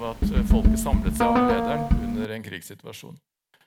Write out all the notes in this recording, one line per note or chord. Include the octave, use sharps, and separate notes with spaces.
G#3
G#3
A3
A3
A3
A3
A#3
B3
A#3
A#3